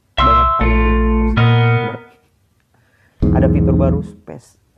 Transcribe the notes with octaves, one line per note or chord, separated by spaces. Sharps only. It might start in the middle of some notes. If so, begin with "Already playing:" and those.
C2 E5 C6 E6
A#1 A3 F4
A#2 B3 A#4 D#5
B1 E2 G#2